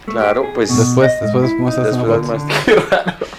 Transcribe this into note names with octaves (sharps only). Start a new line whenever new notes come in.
A3
G4
G#4
B2
D#5
G#2
E4
D#4
D3
D3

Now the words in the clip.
Claro, pues Después, después muestras después una foto.